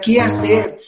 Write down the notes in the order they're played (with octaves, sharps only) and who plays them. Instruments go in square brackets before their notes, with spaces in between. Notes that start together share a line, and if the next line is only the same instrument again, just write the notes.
[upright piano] G#2 [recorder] D#4
[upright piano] G#2 [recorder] D#4
[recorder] D#4